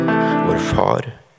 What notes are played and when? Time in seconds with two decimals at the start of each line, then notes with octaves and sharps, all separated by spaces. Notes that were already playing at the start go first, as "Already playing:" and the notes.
Already playing: C3 E3
0.08 A3
0.31 D4
0.53 A2